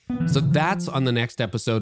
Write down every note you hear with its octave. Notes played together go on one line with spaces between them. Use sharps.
B3
E3
C#3
E3
F3